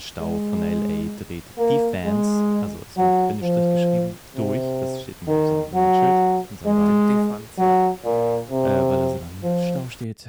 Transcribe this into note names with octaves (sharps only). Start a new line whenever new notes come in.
G#3
A#3
G#3
F#3
F3
C3
D#3
F#3
G#3
F#3
A#2
C3
F3